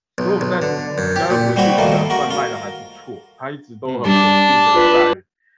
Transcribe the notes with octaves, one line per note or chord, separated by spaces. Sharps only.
B1
B1
D3
F#2
G4
A#2
G3 C4 F#4 B4 C#5
D#3 F3 A3 A#3
F#4 A#4
F4
G3 D4
F4 B4